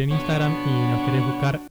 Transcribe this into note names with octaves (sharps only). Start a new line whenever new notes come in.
B2 D3 F3 B3 D4 F#4 C#5